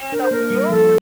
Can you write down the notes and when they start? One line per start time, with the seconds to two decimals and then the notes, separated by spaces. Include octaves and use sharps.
0.12 D4 A#4
0.22 C5
0.31 A#3 A#4
0.50 G3
0.70 F3 A4